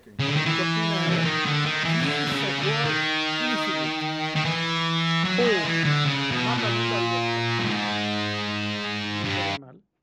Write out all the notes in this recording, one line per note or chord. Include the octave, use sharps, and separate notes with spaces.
C#3
D3
D#3
E3
F3
E3
D#3
D3
D#3
E3
C#3
D3
C3
C#3
D3
D#3
D#3
E3
F#3
G3
G#3
E3
D3
C#3
B2
A#2
G2
G#2
G2